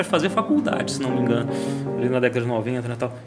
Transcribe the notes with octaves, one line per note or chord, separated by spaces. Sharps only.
G#2
G3 C4
G#2
G3 C4
C#3
G3 A#3 C#4 G4
C#3
G3 A#3 C#4 G4
C#3
G3 A#3 C#4 G4